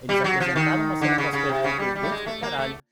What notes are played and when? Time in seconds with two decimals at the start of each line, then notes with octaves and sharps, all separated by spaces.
0.09 G3
0.24 F#3
0.40 F3
0.56 D#3
1.02 D3
1.18 C#3
1.33 C#3
1.49 C3
1.64 C#3
1.79 G3
1.95 G3
2.03 A3
2.12 G#3
2.26 A3
2.43 A#3
2.58 A3